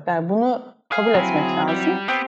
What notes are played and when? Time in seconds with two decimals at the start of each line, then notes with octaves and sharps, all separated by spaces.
0.92 G#4 F5
1.15 F#3 C4 E4
1.68 G3
2.08 B3 C4 G4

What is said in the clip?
Yani bunu kabul etmek lazım.